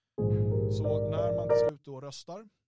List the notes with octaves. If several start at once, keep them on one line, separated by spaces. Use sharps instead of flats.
A#1 G#2 D#3 G#4
G4 A#4
A#4 D5
A#4 D5
A#4 D5